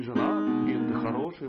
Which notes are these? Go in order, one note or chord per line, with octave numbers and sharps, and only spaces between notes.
G#3 D#4
B2
A#3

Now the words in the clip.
женат? Нет, ты хороший